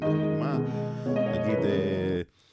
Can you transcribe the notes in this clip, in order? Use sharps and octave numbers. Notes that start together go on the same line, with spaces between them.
D#3 G#3 D#5
B2 G#3
B2 G#3 C#5
D#5
C#5
B4
C#3 E3 G#3 A#4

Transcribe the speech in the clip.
אני אתן לך דוגמה, נגיד אה,